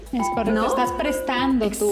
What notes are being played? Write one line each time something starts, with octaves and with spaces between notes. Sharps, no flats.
F4 G5
C5
F4
C5
F4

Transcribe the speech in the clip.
Es correcto. ¿no? Estás prestando tú.